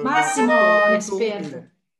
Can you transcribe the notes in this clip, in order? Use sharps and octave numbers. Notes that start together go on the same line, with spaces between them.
F#5
G5
A4
D#5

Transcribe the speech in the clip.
Massimo, molto, un esperto.